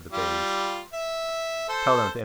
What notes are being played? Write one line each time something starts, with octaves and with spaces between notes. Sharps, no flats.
G3 F4
E5
A4 C5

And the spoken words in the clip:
the Bays. Tell them that the